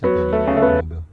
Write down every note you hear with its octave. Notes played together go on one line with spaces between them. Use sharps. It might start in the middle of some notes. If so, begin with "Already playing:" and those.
F#3 B3
A3
C#3
A3
B3